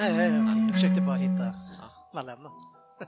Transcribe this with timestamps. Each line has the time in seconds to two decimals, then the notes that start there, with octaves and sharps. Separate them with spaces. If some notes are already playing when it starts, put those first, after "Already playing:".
0.01 A3
0.72 F#3